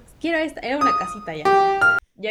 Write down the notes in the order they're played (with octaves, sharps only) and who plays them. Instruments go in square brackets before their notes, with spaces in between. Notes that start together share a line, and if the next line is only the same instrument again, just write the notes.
[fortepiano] D#6
G4
F6